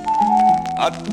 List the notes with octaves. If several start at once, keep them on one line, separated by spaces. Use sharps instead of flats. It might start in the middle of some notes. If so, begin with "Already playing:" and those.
A5
G#5
F#5